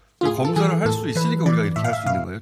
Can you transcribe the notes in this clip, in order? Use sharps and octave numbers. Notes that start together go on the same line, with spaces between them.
F4
A2 G#4
A4
E3 G#4
A2 A4
E3 B4
E3 D5
A2 E5
F5
E5
B2 F5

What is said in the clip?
그 검사를 할 수 있으니까 우리가 이렇게 할 수 있는 거예요.